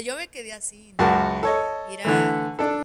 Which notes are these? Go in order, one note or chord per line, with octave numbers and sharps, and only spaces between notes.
C#2 F#2 F#4 A#4 A5
A4 C#5 D#5
D3 E3 A3
D4 A4